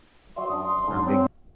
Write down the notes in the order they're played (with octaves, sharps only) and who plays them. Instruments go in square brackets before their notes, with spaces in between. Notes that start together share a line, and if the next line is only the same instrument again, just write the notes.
[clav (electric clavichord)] F#3 D5 E5 [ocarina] C6
[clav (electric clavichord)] F#2 D4 [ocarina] D#6
[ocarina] C6
[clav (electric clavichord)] G#2 D4
[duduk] C4 [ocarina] C#5